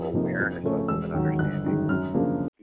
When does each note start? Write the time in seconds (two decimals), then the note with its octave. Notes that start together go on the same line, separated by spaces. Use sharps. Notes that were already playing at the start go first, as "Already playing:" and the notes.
Already playing: F2
0.13 C3 F3 A#3 D#4
0.39 F2
0.63 C#3 F3 A3 C#4
0.88 E1 E6
1.14 D#2 D#3 F#3
1.39 G1 F#6
1.64 F#2 D#3 G#3
1.89 F#2 F6
2.14 C#3 F3 A#3 D4